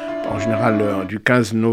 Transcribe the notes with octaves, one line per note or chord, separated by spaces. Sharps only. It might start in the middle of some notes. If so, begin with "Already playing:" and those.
Already playing: D4 E4
F4
C#4
E4
D4
C#4
D4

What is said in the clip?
En général, euh, du, 15